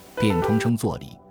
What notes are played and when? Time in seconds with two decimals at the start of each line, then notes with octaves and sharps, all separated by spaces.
0.17 B4
0.30 A4
0.42 G4 B4